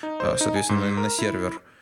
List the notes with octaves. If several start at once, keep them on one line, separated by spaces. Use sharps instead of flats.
D#4
C5
D#4
G#5
G#2
A#4
E4